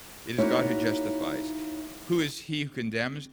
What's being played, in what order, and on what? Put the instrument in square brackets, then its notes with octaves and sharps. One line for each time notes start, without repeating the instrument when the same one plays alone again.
[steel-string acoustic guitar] A#3 D#4 E4 F#4 C#5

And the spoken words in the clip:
It is God who justifies. Who is he who condemns?